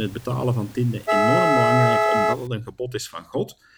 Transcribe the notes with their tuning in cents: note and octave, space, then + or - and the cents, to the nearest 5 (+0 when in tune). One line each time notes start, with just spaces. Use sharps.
G#4 +35 E5 +0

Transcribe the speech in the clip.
het betalen van tinden enorm belangrijk, omdat het een gebod is van God.